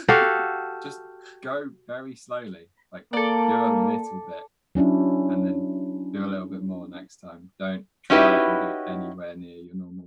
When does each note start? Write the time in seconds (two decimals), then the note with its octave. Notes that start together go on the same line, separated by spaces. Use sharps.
0.08 F#4 G4 A4 F5
3.13 A#3 A4 D5
4.75 F#3 C#4 D4 E4
8.10 C#4 D#4 E4 F#4 G4 B4